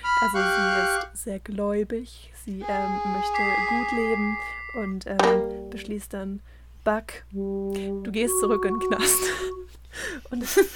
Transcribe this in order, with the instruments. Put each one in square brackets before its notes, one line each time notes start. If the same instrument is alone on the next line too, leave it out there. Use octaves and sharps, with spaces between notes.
[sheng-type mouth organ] B5 F6
G4 F5 C#6 F#6
[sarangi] G#4
[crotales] D6 B6 C7
[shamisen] G3 A#3
[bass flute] G3
F#4